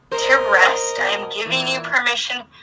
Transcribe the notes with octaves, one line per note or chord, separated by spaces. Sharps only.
A#4 C5 D#5
B2
A#2 E3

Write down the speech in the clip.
to rest. I am giving you permission